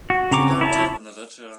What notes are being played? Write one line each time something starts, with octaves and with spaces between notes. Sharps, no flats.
F#4
C#3 C4 A#5 C#6 D6
E4 C#5 A5